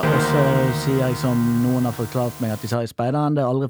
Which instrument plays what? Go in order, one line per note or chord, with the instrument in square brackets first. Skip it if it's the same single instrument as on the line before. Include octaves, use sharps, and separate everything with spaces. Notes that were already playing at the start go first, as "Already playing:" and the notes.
[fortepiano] D2 D#3 A#3 C5